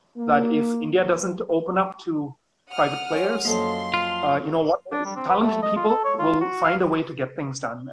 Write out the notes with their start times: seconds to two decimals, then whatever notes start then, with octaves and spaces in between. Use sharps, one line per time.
0.17 A#3
2.70 F#5 D#6 F6
3.12 C#4 C6
3.45 F#2 F3 A#3 A4 D#5 C6
3.94 F4
4.92 D4
5.05 G3
5.16 C4
5.29 B4
5.42 A3
5.62 D#5
5.76 F4
5.88 A4
6.04 C#5
6.19 F4
6.41 F#4
6.64 F5